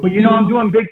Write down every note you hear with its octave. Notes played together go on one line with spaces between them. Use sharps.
F#3
A3
G#3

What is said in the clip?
but you know I'm doing big